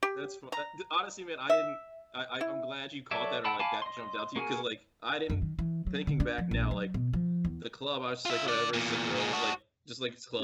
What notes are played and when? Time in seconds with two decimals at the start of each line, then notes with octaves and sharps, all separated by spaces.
0.03 G4
0.52 A#5
1.50 E5
2.41 E4
3.11 F#3 A4 C#5 D5 E5
3.44 F#5 G5 A5 B5 E6
3.60 F5 G#5 A5 B5 D6
3.82 D#5 C6
4.36 A#3 F#4 G#4 A#4 G#5
5.30 F#2
5.42 D#3
5.59 E3
5.87 F#3
6.07 D3
6.20 D4
6.38 F3
6.51 A#1
6.71 F#3
6.94 B2
7.13 F3
7.45 E2
8.25 F4 E5
8.48 D3 D5
8.74 E2 A#2
9.14 A#2 G#3
9.32 D4 F#4